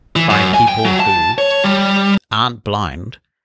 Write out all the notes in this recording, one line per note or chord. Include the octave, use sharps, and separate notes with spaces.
E3
F#2
G#5
G5
F#3
A5
C#5
G3